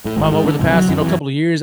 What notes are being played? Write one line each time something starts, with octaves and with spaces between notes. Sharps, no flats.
A2
G#1
G#2
D3
C2
F#3
F#2
E3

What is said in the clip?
um, over the past you know couple of years.